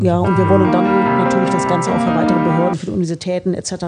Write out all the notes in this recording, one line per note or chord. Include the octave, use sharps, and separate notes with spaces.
G3
D#3
A#3
G3
C3
C4
G3
C3
A#3
D#4
G3
G4